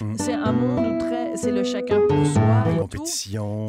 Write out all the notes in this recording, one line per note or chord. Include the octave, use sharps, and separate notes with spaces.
D4
B2
E4
B3
G#4
D3
A2
E3